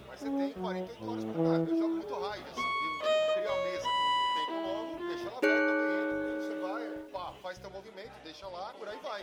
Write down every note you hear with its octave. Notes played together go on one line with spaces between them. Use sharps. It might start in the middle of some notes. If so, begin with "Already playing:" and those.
C#4
F#3
A2
E3
E4
G#4
C#6
D#5
C#5
B5
E4
F4
D#4 G#4 C#5 F#6 C#7